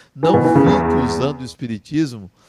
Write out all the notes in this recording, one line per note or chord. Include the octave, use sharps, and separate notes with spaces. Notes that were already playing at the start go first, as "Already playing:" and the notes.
E3
B2
E3
C#3
E2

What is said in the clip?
Não fique usando o Espiritismo